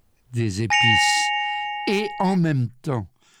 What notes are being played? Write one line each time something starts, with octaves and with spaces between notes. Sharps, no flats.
G#5 A#6 C#7 F7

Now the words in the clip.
des épices et en même temps